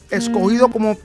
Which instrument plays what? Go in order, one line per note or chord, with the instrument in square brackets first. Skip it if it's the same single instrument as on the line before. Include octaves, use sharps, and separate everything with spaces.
[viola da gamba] A#3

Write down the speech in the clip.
escogido como